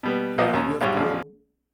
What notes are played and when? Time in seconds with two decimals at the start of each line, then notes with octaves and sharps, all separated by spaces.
0.03 B2 G3 B3
0.38 B1 A#2 F3 B4 D5 D#5
0.53 D#2 C#4 A#5
0.81 B1 G#2 G3 C#5
0.97 A1 E2 F3